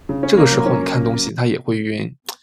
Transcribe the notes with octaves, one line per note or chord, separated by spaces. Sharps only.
C#3
C#4
A#3
F#3
C#4